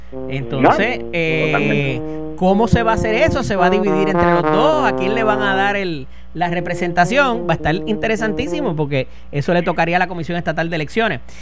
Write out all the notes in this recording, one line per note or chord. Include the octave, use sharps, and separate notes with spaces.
C3
A#2
C3
C#3
D#3
F#3
F3
F#3
D#3
F3
D#3
C3
F3
F#3
F3
D#3
D#3
F3